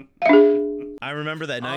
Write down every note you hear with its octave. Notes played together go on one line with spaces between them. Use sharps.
D4 G#4 E5 F5